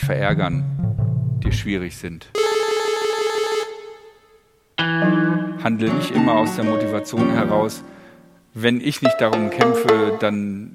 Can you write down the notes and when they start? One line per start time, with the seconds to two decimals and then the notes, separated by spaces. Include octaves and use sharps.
0.02 C#3
0.29 D#3 F3
0.53 C#3
0.79 A2 F3
0.98 A2 C3 E3
1.44 G#1 C#2 G#2 B2
2.35 G#4 A4
4.79 E3
5.02 F#3 D#4
5.87 E3 F#3 C#4 D4
6.14 D#2 D#4 G#5 A5
6.46 F#3
6.62 D#4 C#5
7.17 D#2 F3 G3 C#4 G5
9.05 E5
9.33 F3
9.61 A#3
9.89 A3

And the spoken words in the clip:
verärgern, dir schwierig sind. Handle nicht immer aus der Motivation heraus, wenn ich nicht darum kämpfe, dann